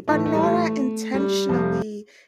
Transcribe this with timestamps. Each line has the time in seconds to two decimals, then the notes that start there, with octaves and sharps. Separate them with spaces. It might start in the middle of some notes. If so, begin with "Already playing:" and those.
0.08 A2 E3 A3
0.26 A3
0.35 G3
0.43 A3
1.14 G3
1.49 F2 C3 F3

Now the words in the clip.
But Nora intentionally